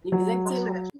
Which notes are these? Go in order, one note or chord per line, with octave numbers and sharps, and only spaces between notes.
F#3